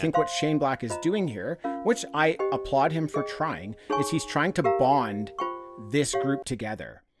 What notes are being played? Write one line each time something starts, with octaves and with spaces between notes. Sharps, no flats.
C5 F5 C6
F4 C5 D#5 A#5
C#4 F4 A#4 F5
G4 C5 D#5 G5
G#4 D#5 G5
D#4 G#4 C#5 G#5 C#6
G4 A#4 F5 A#5
F4 C5 G5 C#6
G4 C#5 F5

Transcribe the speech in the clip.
think what Shane Black is doing here, which I applaud him for trying, is he's trying to bond this group together.